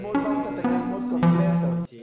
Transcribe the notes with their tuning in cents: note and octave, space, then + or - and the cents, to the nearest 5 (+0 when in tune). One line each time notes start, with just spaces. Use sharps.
C#4 +45
B3 +5
F3 -40